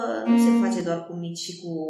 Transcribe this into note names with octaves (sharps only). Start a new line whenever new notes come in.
A#3